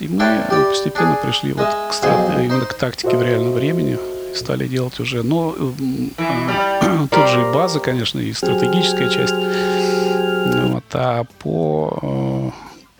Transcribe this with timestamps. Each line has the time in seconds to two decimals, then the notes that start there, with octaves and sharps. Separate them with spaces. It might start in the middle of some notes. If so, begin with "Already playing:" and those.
0.20 D4 E4 A4 C#5 G5
0.50 G4 D5 B5
0.95 D4 G#4
1.58 G#3 D#5 E5
2.03 B1 F2 G#4 C5
2.50 D#4 C5
3.04 F4 F#4 A4 C5 D#5 E5
6.18 E3
6.48 G3
7.12 G3 F4 G4 A#4 C5 D5
8.43 F#3 C4 G4 G#4 F6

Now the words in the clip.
И мы постепенно пришли вот к страт... именно к тактике в реальном времени стали делать уже. Но э, тут же и база, конечно, и стратегическая часть. Вот, а по